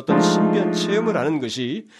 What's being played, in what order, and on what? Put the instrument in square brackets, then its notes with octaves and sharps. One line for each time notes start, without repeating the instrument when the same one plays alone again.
[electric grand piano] F3 G#3 A3 D4 D#4 F4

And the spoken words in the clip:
어떤 신비한 체험을 하는 것이